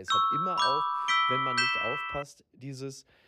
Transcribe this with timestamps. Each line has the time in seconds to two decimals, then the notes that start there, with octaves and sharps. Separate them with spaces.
0.08 C#6 E6 G6
0.58 B5 D6 G6
1.08 E6 G6 B6 D7 G7
1.58 G6 B6 E7 G7